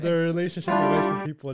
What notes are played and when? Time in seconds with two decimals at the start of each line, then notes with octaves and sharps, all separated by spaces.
0.68 G3 D4 E4 F4